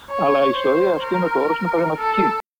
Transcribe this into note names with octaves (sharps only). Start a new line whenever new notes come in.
C#5
C5
A#4
A4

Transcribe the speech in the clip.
Αλλά η ιστορία αυτή με το όρος είναι πραγματική.